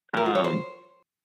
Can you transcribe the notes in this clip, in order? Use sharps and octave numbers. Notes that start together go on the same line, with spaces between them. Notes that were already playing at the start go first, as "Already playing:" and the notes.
A#4
F4
C#5
C5